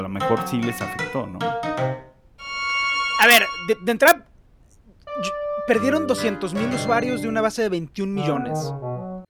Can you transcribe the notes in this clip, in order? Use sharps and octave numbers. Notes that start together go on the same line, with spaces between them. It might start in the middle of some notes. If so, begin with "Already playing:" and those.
C4
F#3
F#4
F#4
B4
A#3
D#4
C3
C#6 F6
D5
G2
F4 G#4 B4
G2 C3 G3 C#5
B2 D3 C7
D3
B3
D#3
C#3
B2
F#3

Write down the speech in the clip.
a lo mejor sí les afectó, ¿no? A ver, de, entrada, perdieron 200 mil usuarios de una base de 21 millones.